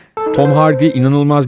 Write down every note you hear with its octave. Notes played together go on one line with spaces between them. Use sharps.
A4
D#4
B4
C5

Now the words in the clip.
Tom Hardy inanılmaz